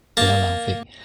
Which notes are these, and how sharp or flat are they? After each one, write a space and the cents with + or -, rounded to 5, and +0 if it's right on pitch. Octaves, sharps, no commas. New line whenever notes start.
A#3 +0 A5 +0